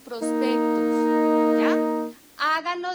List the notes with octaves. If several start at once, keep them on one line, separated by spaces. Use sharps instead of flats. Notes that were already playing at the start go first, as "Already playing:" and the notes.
A#3 D#4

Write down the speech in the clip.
prospectos, ¿ya? Háganlo